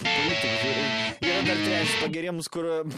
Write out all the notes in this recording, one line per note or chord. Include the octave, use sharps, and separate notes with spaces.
A4 F5
E4 C#5
C#4 F4
G#2 D#4
A3 A#4